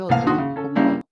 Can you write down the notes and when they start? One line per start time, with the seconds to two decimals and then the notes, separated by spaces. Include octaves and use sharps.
0.09 C2 A2 E3 A#3 F5
0.26 D#2 D3 D#3 F#4 C6 D#6
0.38 C#3
0.56 C#4 A4
0.76 G2 C#3 G3 A#3 D4 E4